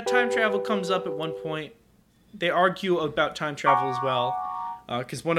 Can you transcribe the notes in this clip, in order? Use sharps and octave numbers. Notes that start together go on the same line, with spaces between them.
G4 B4
F#5 G#5 A#5 C#6 D6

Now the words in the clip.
time travel comes up at one point. They argue about time travel as well, because one